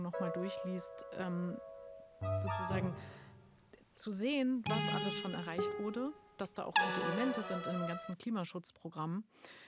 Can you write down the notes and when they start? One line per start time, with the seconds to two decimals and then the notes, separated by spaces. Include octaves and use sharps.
0.13 B4 C#5 E5
2.21 G2 E5 D#6
2.47 A5 A#5 D6 D#6 F6 G#6
2.69 F#2 A#2 C#3 G3
4.67 D#3 G3 G#3 G#4 G#5
5.58 G#4
6.76 F#3 B4 D5 G#5
7.45 E5